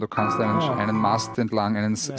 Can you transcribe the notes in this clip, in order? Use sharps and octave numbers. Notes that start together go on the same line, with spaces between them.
D6
A1 A2 F3 C#6 D#6
B5 C#6
C6 D6
B5 C#6